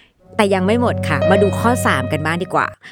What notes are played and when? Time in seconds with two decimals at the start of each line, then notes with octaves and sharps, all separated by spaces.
0.24 G1 F#3
1.22 D#5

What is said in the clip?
แต่ยังไม่หมดค่ะ มาดูข้อ 3 กันบ้างดีกว่า